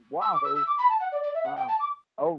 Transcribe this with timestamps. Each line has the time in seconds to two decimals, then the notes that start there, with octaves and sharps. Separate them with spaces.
0.21 E6
0.33 D6
0.44 E6
0.55 E6
0.67 D6
0.78 B5
0.89 A5
1.00 F#5
1.11 D5
1.23 D5
1.34 E5
1.45 F#5
1.56 G5
1.68 A5
1.79 D6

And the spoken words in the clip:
Wahoo. Uh, old